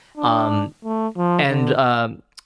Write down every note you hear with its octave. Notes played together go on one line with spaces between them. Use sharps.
D4
A3
F3
D3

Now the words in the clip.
Um, and um,